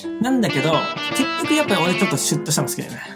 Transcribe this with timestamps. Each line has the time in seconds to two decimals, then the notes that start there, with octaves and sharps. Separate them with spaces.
0.50 D4
0.73 E4
0.97 D4
1.11 D4
1.21 E4
1.45 D4
1.69 C#4
1.86 B3
1.92 A3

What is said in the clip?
なんだけど、結局やっぱり俺ちょっとシュッとしたの好きだよね。